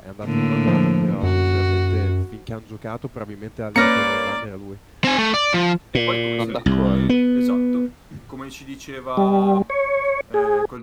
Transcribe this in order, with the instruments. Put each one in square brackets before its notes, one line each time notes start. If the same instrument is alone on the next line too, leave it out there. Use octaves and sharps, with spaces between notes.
[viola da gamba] A2 D3 A#3
[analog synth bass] F3
[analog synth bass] F#2 [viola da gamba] F#4
[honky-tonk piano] A#3 C#4 [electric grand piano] B4 A#6 C#7 [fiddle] D5 [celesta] A#5 F6
[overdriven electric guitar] C4 G#5
A3
D5
F3
[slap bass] A#2
C2
B3
[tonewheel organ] G3
C#5
G#4